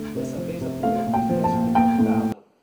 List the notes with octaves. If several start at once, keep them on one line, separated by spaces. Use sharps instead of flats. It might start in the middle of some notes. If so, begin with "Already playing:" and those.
Already playing: D3 A3
C3
F3
C3
A3 F5
A#2
G5
F3
A5
A#2
A#3 G5
A2